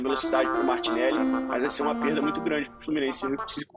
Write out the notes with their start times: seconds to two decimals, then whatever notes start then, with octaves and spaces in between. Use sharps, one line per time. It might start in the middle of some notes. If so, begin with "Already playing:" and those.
0.08 D3
0.13 C3
0.23 E4
0.34 C3
0.44 C3
0.54 A#2 F4
0.86 A#2 E4
1.11 A#2
1.17 A2 C4
1.33 A#2
1.49 C3
1.65 A#2
1.80 D3 A#3
2.01 D3
2.22 G3
3.07 F3
3.22 G3
3.38 A3